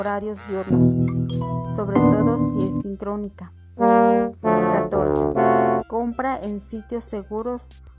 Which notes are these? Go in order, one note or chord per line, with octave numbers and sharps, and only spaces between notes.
E2 B2 E3
E2 A#2 D#3 B3 D4 C6
G3 A#3
D3 F3 F#3 A3
D2
C3 A3 C#4 F4 F#4